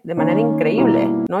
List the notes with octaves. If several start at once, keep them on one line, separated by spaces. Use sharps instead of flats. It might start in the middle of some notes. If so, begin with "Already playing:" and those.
D#3 A#3 C#4
B2 G3 A#3 E4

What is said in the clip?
de manera increíble, ¿no?